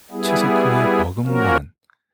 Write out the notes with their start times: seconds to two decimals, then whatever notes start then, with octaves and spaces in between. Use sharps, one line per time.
0.11 G3 B3 E4 G#4
1.24 F3 A#3 C#4 F#4 A#4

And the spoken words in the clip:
최소 그에 버금가는